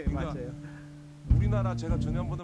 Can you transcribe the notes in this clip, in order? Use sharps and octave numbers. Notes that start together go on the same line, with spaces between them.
D3
A#2
F#1 D3